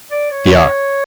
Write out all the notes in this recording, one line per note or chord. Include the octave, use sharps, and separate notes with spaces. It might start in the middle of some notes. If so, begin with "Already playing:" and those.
D5
C#5
C#5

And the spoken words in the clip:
第二，